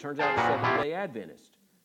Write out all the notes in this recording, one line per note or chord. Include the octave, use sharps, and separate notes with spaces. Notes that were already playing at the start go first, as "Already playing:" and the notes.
G#4 C5 F5 G5 A5
A#2 F#4 A#4 B4 F#5
B2 E4 F4 G4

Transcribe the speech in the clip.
Turns out it was Seventh Day Adventist.